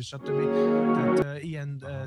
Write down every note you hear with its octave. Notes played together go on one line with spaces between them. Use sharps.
D#3 F#3 A#3 C#4 G#4
F#4